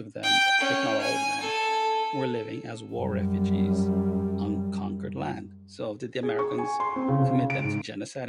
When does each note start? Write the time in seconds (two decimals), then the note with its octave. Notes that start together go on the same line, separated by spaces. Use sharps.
0.23 G5
0.60 C#4
1.01 G#5
1.41 A4
2.93 F#2 G3
6.23 G#4
6.39 C#6
6.58 G#5
6.80 C6
6.96 C4
7.08 C#3
7.22 C#3
7.50 D7
7.64 G#2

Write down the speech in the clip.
of them, if not all of them, were living as war refugees on conquered land. So, did the Americans commit them to genocide